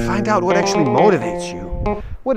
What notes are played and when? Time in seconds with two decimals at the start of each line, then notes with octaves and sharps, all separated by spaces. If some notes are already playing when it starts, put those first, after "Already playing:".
Already playing: A#2
0.50 F3
0.63 G3
0.75 G#3
0.86 G#3
0.98 F3
1.21 F3
1.86 G#3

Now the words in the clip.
find out what actually motivates you. What